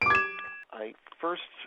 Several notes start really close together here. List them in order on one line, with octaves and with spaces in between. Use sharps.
D7 D6 G#6 E7